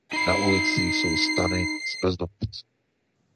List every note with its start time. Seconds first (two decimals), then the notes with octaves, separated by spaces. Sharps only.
0.13 D#4 B5 C7